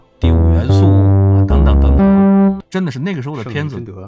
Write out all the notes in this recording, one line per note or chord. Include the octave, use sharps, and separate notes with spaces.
E2
G2
C#2
G3